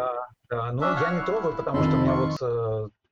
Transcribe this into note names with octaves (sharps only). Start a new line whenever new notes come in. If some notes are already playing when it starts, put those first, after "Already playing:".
C#4 D4 E5
C#5 F5 F#5
E4
F2 D#3 A4 B5 C6
F4 C#6